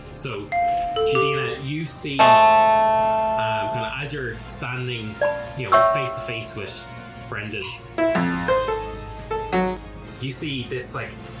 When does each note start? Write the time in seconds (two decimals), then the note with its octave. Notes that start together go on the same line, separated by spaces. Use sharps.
0.52 F5
0.96 A4
1.15 G4
2.19 F3 G#3 A3
5.21 D5 A5 B5
5.72 C#5 E5 G5 C#6 E6
7.98 E4
8.15 F2
8.48 C5
8.68 A4
9.31 A4
9.53 F#3